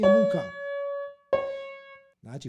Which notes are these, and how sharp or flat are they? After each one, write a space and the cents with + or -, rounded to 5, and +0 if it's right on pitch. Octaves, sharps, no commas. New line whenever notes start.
C#5 +30
C#5 -25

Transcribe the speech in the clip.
je muka. Znači,